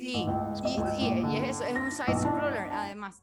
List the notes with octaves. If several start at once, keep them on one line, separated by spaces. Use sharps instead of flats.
A1
C#2
D#5
C#2
A#1
D3
A#6
B1
D4
A5